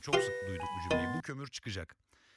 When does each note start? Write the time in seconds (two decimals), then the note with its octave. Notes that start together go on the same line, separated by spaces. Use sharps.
0.13 F4 G4 B4 F5 A#6
0.60 G#5 B5
0.91 D#3 B3 C6 A6